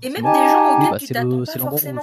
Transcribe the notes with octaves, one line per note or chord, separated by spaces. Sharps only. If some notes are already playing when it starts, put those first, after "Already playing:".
D#4 G4 G#5 A5